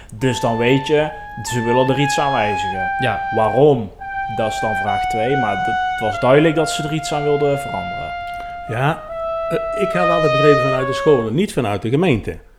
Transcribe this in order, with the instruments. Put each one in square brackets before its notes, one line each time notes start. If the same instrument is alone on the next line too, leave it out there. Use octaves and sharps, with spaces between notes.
[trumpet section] A5
G#5
A5
G#5
G5
G5
F#5
F#5
F5
F5
F5
D#5
E5
D#5
C#5